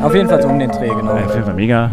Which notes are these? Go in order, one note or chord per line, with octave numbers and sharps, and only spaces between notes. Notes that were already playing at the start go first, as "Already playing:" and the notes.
Already playing: A3 F5
A#4
C#5
F5
G#3 F5
C#6
C5
C5